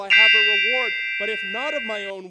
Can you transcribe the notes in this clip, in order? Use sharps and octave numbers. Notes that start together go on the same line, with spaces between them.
G6 B6 C7 D7 E7 F7